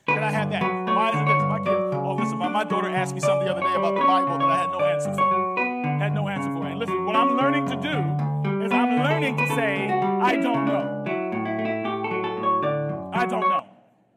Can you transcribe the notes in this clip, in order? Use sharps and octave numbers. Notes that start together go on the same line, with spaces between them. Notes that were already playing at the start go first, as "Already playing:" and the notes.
D3 B4
G2
F#3 B4
A3 C#5
D3
C#5
G2
F#3 D5
C#3
A3
D4
F#3
C#3
C#3 D5
F#2
C#5
G3
B4
C#4 C#5
C#3
C#5
F#2
D3 D5
G2
C#5
F#3
B3 B4
D3
G2
C#3
F#2
F#3
C#4 C#5
C#3
F#2
D3
D2
G3
B3 B4
D3
A4
D2
B4
C#3 A4
C#2
F#4
G3
C#4 E4
C#3
D4
C#2
F#3 E4
A2
E4
A3
E4
A2 G4
A4
F#3
A4
A2
C#5
D3 D5
F#2
F#3
C#5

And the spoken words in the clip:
Can I have that? Why is it this? My kid, oh, listen, my, my daughter asked me something the other day about the Bible that I had no answer for. Had no answer for. And listen, what I'm learning to do is I'm learning to say, I don't know. I don't know.